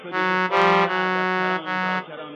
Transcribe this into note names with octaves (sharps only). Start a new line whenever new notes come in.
F#3
F3 G3
F#3
F#3